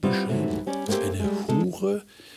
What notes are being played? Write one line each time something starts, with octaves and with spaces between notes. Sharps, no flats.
G3 B3 C4 E4 F4 G4
G#2 C3 E3 F#3 A3
G3 C#4 D5
A3 A#3 C4 C#4 G4
G3 G#3
G#3 D#4 A4